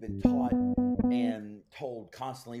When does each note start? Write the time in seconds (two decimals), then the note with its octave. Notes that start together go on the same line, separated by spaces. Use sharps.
0.08 G2
0.25 G2 B3
0.43 G2
0.52 B3
0.60 G2
0.78 G2 B3
0.95 G2 A3
1.04 B3